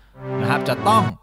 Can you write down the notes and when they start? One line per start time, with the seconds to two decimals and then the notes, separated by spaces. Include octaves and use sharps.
0.13 C3 G3
0.60 F#2 A2 F#4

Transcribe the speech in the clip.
นะครับจะต้อง